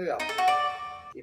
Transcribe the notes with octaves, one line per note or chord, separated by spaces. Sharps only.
D#4
A4
F#4
D5